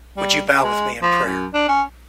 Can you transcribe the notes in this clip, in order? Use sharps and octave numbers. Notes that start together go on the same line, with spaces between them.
G3
C#3
G#3
F3
F#2
D4
C#4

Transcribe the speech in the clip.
Would you bow with me in prayer?